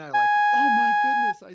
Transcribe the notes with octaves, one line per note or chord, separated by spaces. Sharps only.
G#5